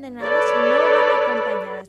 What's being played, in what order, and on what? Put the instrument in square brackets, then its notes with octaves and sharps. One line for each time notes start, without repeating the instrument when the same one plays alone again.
[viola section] A4 B4 C#5 D5